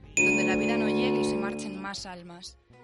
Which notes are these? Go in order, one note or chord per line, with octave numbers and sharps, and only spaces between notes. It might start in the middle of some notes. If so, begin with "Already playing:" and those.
D2 D#7